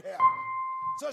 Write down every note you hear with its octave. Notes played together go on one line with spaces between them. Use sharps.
C6